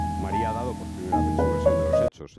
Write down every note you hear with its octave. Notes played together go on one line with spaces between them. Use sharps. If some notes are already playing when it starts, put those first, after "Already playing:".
Already playing: E1 D#2 D#3 G#5
A5
E1 D#2 D#3 G#5
B4
C#5
D#5